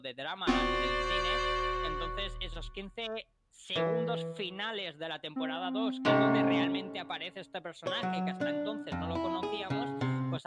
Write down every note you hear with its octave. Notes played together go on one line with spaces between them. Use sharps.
D#1 B3 C4 F4 F#4 C5 D5
E3
C4
G#2 C3 A3 C#4
C#5
F#3
D4
F2
E4
G#4
C#3
C3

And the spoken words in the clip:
de Dramaland y del cine. Entonces, esos 15 segundos finales de la temporada 2, que es donde realmente aparece este personaje, que hasta entonces no lo conocíamos, pues